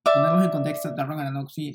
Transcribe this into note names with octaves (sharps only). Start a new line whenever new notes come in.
D5 E5 D6